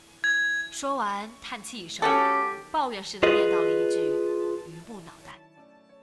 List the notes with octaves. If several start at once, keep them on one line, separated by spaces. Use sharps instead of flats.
G#6
C#4 F#4 G4 A4
F4 G#4 B4 D#5